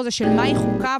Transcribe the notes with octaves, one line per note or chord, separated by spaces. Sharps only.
G#1 A#2 G3 D4 D#4 G4 G#4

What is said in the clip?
הזה של מהי חוקה